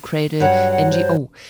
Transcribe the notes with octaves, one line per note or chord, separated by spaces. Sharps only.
G2 F#3 F#5
F#5
C5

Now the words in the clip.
Cradle NGO.